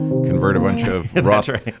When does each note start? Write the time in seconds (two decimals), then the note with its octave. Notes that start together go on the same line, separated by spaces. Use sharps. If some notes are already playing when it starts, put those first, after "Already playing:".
Already playing: D#3 C4
0.11 C3
0.33 C4
0.55 A#3